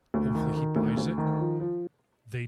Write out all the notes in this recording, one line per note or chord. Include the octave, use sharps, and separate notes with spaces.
D2
D#3
D#3
D2
D2
D#3
F3
F3